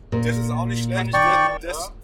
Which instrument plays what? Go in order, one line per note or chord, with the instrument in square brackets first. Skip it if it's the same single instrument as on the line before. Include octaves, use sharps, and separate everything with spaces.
[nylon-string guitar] A#2 A#4
[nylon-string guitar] D#3 [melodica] D5 G5 C#6